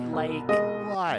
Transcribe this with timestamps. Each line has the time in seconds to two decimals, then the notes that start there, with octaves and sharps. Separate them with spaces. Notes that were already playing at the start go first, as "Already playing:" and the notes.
Already playing: B2
0.13 C2
0.49 G#3 D#5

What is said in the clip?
Like why?